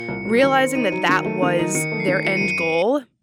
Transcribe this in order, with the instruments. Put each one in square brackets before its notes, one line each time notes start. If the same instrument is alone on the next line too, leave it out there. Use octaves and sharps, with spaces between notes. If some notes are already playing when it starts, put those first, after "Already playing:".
Already playing: [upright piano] A#2 [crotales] C#7
[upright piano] C2
F#3
D#3
C4
[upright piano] D#4 [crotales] D#7
[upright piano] F#3
D#3
A3
D#3
D#4
[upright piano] D#3 [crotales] C#7
[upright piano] A3
[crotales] C7
[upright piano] D#3
[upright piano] F3 [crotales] C#7
[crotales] D#7
[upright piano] F#2
[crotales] D#7
[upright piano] C4